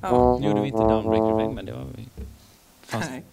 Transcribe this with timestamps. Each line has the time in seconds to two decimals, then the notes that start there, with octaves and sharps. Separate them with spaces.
0.10 B2
0.42 G#2
0.73 A2
1.04 A2